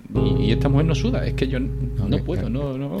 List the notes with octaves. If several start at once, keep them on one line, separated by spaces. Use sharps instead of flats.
A1 C3 G#4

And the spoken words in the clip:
Y, y esta mujer no suda. Es que yo no, no que- puedo, no, no.